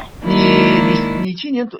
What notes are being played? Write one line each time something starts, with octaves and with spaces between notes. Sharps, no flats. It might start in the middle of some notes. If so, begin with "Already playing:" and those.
D#3 G#3 A#3 D4 E4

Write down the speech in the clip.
你你你今年多？